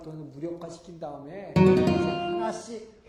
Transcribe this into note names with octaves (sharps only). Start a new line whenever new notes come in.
F#3
B3
D#4
F4